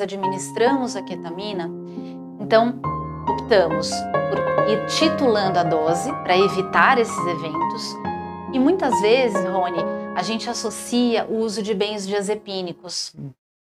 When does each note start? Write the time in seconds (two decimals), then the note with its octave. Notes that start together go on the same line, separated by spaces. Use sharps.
0.23 C#3 A#5
0.67 C4 A#5
1.10 F3
1.53 F3
1.97 C4
2.40 C#3
2.84 D#2 C6
3.27 C4 A#5
3.70 G2 C5
3.92 F5
4.14 D#3 C#5
4.35 C5
4.47 C5
4.58 D#3 C#5
5.01 G2 D#5
5.44 D#3 F5
5.66 F5
5.88 D#3 G5
6.09 C#6
6.30 G2 C#6
6.40 D#6
6.49 C#6
6.74 G3 D#6
7.09 C#6
7.18 C#3 C6
7.54 C6
7.61 G#3 A#5
8.04 F2 G#5
8.48 F3
8.91 F3 A#5
9.35 F3 C#5
9.78 G#3 C#5